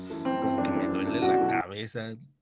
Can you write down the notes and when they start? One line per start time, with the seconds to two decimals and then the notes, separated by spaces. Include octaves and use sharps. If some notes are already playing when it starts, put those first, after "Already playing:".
Already playing: F#2
0.10 E3 A3
0.25 F#2 C4
0.42 E3 A3 C4
0.57 F#2 D4
0.73 E3 A3
0.89 F#2
1.06 E3 A3
1.22 B1 F#4
1.38 B2 F#3 A3 E4